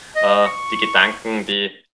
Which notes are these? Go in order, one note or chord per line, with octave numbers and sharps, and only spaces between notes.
D#5
C#6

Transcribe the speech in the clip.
äh, die Gedanken, die,